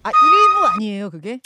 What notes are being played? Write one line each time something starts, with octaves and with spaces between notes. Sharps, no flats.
D#6